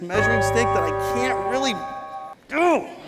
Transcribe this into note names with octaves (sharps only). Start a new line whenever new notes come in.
G#1 G3 C#5 D#5 G5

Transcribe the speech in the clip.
measuring stick that I can't really do.